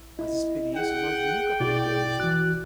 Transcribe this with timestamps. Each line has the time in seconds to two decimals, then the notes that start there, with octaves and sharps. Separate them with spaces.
0.19 E4 D#5
0.76 G#4 F#5 G5
1.60 B2 E4 F#4 D5
2.20 E3 F#4 F#6